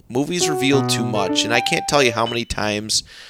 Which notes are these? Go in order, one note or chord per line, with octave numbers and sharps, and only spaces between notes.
F#4
B2
A4
D4
G5
D5
F#7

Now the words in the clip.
Movies reveal too much, and I can't tell you how many times